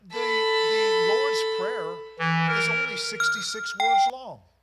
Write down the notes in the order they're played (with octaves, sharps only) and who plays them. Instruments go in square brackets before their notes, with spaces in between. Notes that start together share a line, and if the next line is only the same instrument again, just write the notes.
[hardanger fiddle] A4 B5
[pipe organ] E3
A#4
[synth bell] F6
G5